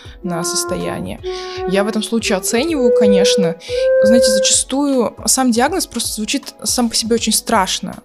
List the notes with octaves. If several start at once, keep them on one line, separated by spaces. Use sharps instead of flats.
F4
F#4
G4
A4
B4
B4
C5